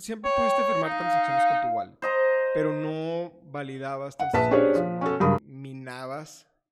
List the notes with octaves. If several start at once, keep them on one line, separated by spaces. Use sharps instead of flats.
C#5 G5
D#4 F5
C5 D#5 A#5
F#5
A#1 B4 A5 B6
C#4 D4 G4 G#4 C5 C#5
F3
C#4 F#4 A4
G2 C#3 F#3 A#4 B5 D#6